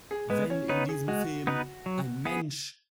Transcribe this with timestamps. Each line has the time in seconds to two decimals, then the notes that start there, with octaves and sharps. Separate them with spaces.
0.11 G#4
0.30 G#3 B3 B4
0.50 C#4 C#5
0.69 B3 C#4 D#4 B4 C#5
0.89 G#4
1.08 G#3 F#4
1.47 B3 D#4 B4
1.86 F#3
2.25 B3 G#4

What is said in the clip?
wenn in diesem Film ein Mensch